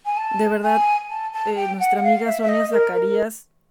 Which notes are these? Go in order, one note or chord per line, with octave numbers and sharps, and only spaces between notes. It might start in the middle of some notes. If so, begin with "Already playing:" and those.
G#5
A5
G#5
A5
A5
G5
F#5
F#5
F5
E5
E5
D#5
A#4
A#4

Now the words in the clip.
De verdad, eh, nuestra amiga Sonia Zacarías